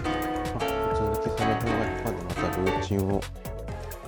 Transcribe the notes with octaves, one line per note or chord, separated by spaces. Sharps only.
D#3 F3 B3 D#4
A3 A#3 C#4 A4
D3 F#3 G3 C#4 D#5 F#5
F3 F#3 A3 C#4 D#4 F#4
C#3 F3 F#3 A3 D#4 A4
D4 F#4 G4 A4 B4 C#5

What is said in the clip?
まあ、引き続きその辺はやっぱねまたルーチンを